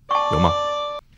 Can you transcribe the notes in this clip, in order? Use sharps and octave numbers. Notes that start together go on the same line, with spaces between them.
D5 A5 C#6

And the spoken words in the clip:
有吗？